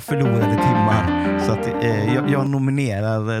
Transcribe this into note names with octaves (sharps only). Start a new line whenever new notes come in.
A#3
G3
D4
F3
F3
F2
D4
G3
G4
A#3
D4
C3
D3
G3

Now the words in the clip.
förlorade timmar. Så att, eh, jag, jag nominerar